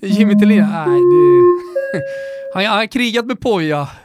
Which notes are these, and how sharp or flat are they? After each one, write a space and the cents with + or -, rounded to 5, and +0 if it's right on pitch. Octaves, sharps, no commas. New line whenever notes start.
G#3 -5
F4 +25
C#5 -25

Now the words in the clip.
Jimmy Tillin, nej det... han har krigat med Poja,